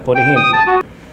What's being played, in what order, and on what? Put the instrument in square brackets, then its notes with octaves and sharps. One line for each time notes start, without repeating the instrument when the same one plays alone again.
[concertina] G5
D#6
A5
F#4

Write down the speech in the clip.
Por ejemplo,